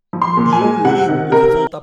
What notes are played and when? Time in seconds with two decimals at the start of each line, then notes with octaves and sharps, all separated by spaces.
0.13 F3
0.22 C6
0.37 A#2
0.52 G#5
0.61 G#3
0.85 C3 F#5
1.09 D#3
1.32 C3 A#4